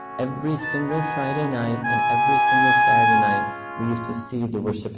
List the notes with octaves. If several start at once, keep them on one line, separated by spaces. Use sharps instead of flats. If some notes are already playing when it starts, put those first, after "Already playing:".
Already playing: A3 C#4 F#4
B3 D#4 F#4 A5
G#5
C4 E4 G4 G#5
G#3 C#4 F4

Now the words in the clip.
every single Friday night and every single Saturday night, we used to see the worship